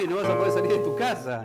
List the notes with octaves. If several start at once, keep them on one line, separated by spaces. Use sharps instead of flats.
A#2 G#4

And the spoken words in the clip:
sí, no vas a poder salir de tu casa.